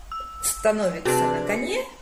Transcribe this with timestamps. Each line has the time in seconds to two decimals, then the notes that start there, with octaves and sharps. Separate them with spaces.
0.12 E6
1.05 C3 D4 F#4 G#4 B4
1.56 C#7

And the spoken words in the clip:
становится на коне,